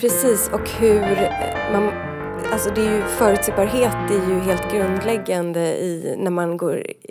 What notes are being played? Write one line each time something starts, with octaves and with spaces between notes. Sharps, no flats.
F3 C5
D2
D2
F1
F1
F2
F5
D3 D5
F5
F1
G5
F1 F5
G1 D5
F3
F2
D3
G1
F3
A#4
F1 C5
F1
A#4
F2
F3 A#4
F1 C5
F5
F1 D5
A#1 C5
A#1
A#2
F3
A#1
A#1
G1 D5
F3
F2
C3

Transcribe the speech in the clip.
precis och hur eh, man Alltså det är ju, förutsägbarhet är ju helt grundläggande i, när man går